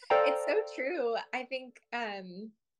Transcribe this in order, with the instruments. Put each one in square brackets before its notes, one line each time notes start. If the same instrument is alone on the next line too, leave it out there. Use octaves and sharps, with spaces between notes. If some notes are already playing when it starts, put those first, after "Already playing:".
[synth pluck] A4 C5 D5 F5 G5 A#5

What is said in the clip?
It's so true i think um